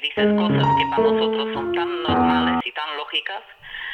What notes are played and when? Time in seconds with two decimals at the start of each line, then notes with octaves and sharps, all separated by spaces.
0.17 G#3
0.49 C#3
0.63 A#5
0.97 A3
1.55 F4
2.08 E2